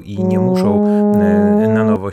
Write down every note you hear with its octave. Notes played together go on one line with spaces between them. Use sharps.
F#3
G#3
A3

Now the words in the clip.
i nie muszą e, na nowo